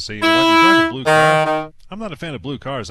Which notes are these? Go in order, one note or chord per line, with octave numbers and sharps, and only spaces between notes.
E4
D#3
D#3